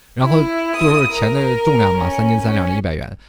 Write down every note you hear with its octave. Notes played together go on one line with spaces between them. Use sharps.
E4
D#6
A#4
C#4
C#4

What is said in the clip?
然后就是钱的重量嘛，三斤三两的一百元。